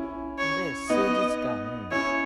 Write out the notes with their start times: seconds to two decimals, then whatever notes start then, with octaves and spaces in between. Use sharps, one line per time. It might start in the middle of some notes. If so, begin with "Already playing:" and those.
Already playing: C#4 E4
0.39 C#5
0.89 B3 D#4 D#5
1.92 C#4 E4 C#5